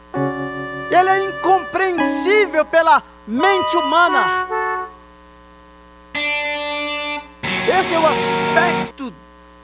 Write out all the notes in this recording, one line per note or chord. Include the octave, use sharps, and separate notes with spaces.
C#3 C#4 F#4 D5
C#4 D#4 G#5 B5
D#5 B5
F#4
F#4 A4
D4
D#2 F#3
A#4